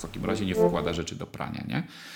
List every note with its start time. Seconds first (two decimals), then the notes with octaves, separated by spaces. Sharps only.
0.22 A2
0.54 F3 A3